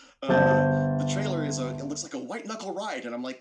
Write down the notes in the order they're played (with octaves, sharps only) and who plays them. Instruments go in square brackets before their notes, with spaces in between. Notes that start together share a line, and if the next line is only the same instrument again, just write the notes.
[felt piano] G1 C5 A5 G6